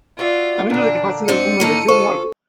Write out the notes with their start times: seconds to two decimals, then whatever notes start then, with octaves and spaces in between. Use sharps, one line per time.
0.19 F4 F#4 D5 E5
0.70 A#2 D3 D4
1.28 G#2 C4 D4 C#7 D#7
1.60 A2 D#3 A#3 D#4 A4
1.88 C#3 F4 A4 C5 C#6